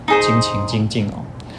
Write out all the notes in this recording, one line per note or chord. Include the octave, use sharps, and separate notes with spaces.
D#4 G#4 C5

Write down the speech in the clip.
精勤精进哦。